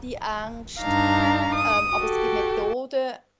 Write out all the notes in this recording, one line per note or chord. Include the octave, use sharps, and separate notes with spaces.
G2 D4 D#4 F5 A#5
D#6
F#4 G4 A4